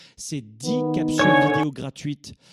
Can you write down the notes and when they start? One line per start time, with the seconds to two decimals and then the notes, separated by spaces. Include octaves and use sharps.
0.65 D#3 B3
1.19 D3 C#5 G#5 C#6